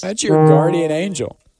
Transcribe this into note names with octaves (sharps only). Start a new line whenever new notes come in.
D#3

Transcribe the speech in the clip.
That's your guardian angel.